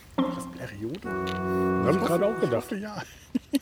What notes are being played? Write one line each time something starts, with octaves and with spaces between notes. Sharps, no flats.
F3 C4 C6
F#2 E3 F#4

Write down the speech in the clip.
War das Bleriode? Das habe ich gerade auch gedacht. Ich hoffe, ja.